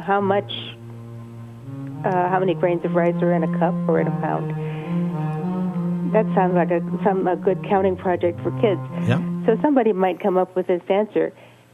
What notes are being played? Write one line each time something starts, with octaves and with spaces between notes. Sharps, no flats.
A#2
A#2
A#2
C#3
D#3
D#3
F3
F3
D#3
D#3
F3
D#3
F#3
F3
F#3
D#3
F#2
G#2
C3
F3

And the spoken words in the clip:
how much, uh, how many grains of rice are in a cup or in a pound, that sounds like a some a good counting project for kids. Yeah. So somebody might come up with this answer.